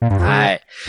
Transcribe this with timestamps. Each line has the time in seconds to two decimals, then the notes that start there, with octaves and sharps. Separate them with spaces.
0.02 A#2
0.10 G2
0.19 F2
0.28 C#3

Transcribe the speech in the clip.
はい。